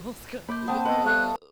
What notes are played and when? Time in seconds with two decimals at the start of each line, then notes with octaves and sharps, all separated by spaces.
0.49 A#3 B5 D6 G6
0.68 C4 F#5 A5 D#6
0.85 B3 B4 C5 D#5
1.06 A3 A4 D#5 F5 F#6